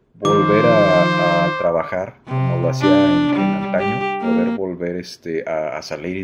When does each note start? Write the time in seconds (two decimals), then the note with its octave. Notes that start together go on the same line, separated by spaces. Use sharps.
0.25 D#3 F3 D#4 C5 D6
2.28 C3
2.81 D4
3.36 G3
3.79 G4
4.21 A#3